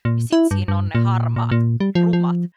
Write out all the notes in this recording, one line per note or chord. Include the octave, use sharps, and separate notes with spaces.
A#2
E4
G2
G2
A#2
A#2
A#2
G3
F3
F3